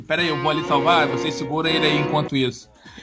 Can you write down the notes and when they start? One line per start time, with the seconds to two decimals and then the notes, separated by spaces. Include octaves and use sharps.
0.20 F3
0.62 B2 C#4 A#4
1.66 D#3 F#3 B3 F4